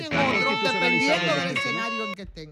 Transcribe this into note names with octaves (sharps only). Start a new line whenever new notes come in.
E2 A2
A4
F3 F4
C#5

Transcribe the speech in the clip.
en otros, dependiendo el del discurso, ¿no? escenario en que estén.